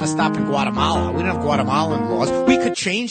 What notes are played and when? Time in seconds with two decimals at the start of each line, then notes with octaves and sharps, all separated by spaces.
0.01 D#3
0.19 G#3
0.38 G#3
0.57 G#3
0.76 F2
0.95 F2
1.14 A#3
1.33 A#3
1.51 G#2
1.71 G#2
1.90 A#3
2.09 F3
2.27 C4
2.47 F4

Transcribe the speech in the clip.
to stop in Guatemala. We don't have Guatemalan laws. We could change